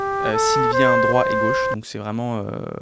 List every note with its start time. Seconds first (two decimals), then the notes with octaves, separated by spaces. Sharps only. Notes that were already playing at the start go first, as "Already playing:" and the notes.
Already playing: G4
0.32 A4
0.73 C5
1.14 C5